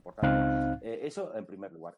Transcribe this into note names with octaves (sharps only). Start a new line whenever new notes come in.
C#2 C4 D#4 F5 F#6